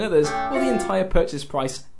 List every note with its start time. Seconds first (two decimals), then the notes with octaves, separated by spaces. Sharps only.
0.24 A3 C#4 G4 G5
0.54 F4 F#4 E5 C#7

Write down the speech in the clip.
others, or the entire purchase price